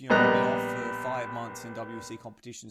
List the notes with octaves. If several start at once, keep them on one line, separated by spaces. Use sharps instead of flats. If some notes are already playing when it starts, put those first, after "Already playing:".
A#1 G3 B3 D#5 A#5 F#6